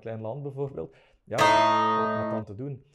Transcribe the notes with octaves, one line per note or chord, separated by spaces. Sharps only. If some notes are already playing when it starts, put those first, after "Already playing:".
A2 D#4